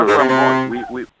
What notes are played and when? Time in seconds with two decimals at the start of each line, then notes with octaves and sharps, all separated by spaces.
0.08 G#2
0.18 C3
0.29 C3